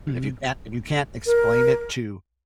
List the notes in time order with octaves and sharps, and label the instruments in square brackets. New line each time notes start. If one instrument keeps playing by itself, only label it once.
[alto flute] A#4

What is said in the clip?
Mm-hmm. If you can't, if you can't explain it to